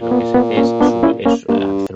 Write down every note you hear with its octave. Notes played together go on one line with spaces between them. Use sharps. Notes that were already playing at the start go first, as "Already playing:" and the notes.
Already playing: A#2
B3
B3
A#3 C#4
B3 D4
C#4 E4
A#3 C#4
G2 A#3